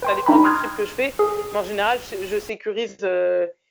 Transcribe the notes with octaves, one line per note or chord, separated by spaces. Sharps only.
B4 G5 C6
D4 D#4 G5 A#5 B5
C6 D#6 F6 F#6 G#6
G#4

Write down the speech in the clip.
Ça dépend du trip que je fais, mais en général, je, je sécurise euh,